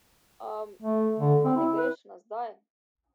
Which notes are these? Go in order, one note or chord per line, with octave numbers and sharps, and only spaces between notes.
A3
D3
C4
E4
B4